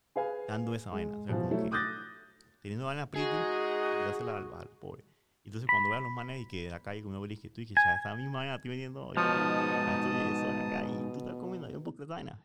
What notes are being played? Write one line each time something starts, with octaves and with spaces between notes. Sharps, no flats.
G#4 B4 F5 G#5
G#3
B2 E3 F3
F#3 A3 E4
D6 D#6 F#6 G6 A6 A#6
G#3 D#4 F#4 G#4 D#5
B5
G#5
G#2 B2 F3 D#4 C#5 A5 D#6